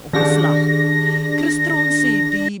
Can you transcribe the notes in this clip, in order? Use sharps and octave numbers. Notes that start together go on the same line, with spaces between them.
D#3 D4 G4 G#4 A#6